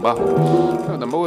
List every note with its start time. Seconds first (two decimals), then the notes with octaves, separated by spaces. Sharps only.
0.16 E2 F#3 A#3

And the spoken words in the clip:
bajo. No, tampoco